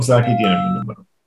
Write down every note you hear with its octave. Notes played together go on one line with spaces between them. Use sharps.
F5
E6